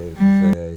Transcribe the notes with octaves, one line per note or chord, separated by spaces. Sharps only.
G3